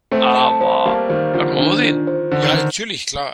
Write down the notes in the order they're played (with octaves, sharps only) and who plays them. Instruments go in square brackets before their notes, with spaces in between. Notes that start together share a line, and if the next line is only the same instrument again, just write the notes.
[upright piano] A3 C4 [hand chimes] C5
[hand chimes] A5
C5
[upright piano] G3 A#3 [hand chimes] F5
[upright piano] D#3 G3 [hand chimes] C5
[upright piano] D3 F3 [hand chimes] C5
[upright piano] D#3 [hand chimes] D4
[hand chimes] F4
C5
[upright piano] D3 [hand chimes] C5
[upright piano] D#3
D3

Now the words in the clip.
Aber, ja, ja kann man mal sehen. Ja, natürlich, klar.